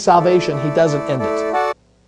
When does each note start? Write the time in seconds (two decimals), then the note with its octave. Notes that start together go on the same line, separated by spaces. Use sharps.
0.15 A3 E4 A4 D5
0.49 A3 E4 A4 D5
0.85 A3 E4 A4 D5
1.19 A3 E4 A4 D5
1.52 F#4 A4 D5 F#5 A5